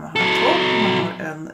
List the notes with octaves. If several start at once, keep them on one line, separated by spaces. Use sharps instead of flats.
F#3 A4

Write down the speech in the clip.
man har en topp och man har en